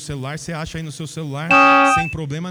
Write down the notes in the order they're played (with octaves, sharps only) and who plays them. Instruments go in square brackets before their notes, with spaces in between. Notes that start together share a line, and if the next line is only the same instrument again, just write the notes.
[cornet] C#4 [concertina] G5 [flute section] D#6 [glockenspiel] E7